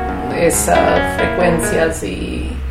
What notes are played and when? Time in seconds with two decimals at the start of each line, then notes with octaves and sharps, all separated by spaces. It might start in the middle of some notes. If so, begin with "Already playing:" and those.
Already playing: A#3 F#4
0.09 F#2
0.30 G#2
0.53 G#2
0.75 F#2 E4
0.88 B3
0.96 F#2 C#4
1.19 A#3 E4
1.41 A#2
1.63 G#3